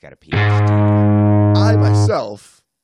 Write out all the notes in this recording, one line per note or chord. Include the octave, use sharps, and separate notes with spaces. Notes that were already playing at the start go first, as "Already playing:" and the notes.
E2 G#2